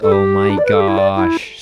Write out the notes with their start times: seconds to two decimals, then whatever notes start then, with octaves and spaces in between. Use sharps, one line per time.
0.02 A4
0.11 G4
0.49 D4
0.57 D5
0.65 B4
0.72 A4
0.79 G4
0.88 E4
0.97 D5
1.16 E4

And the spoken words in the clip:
Oh my gosh.